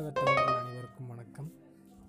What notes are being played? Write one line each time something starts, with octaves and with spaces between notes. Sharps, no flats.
C5
C#5
D#5
D#5